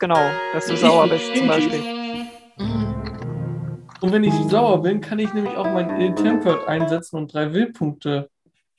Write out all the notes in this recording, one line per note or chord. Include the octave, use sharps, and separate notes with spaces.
F#3 G#4 A#4
A#3 B4
C#2 A2 G#3 A3 C4
F2 B2 D#3 F3
D#3 G#3 E4 G#4
G4
B3
E4
G2
G#2
A4
C#5
E4